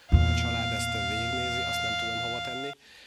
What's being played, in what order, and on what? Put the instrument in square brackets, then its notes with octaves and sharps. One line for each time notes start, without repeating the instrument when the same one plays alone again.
[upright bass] E2 A#2 [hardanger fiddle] F5